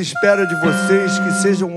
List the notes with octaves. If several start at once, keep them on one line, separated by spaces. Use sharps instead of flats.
F5
F#3 G3 C5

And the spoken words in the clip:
espera de vocês que sejam